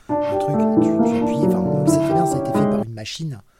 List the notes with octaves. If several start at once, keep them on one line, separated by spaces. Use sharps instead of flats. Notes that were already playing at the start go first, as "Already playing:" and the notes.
D4
G4
A3
E3
A#3
D4
F#3
D3
E4
G4
C#4
G#3